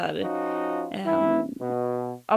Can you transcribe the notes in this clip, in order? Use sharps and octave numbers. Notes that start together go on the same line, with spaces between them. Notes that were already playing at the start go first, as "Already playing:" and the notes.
F3 C#4 D#4 F4 F#4
E3 E4
B2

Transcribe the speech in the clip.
här, ehm, ja